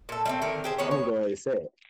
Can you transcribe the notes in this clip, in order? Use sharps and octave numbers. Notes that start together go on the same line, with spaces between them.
A#2 A4
G3 A3 C4
D3 D#3 A#4
G4 G#4 C5
D#3 B3 B4 C#5
C#5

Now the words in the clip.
I'm gonna go ahead and say it.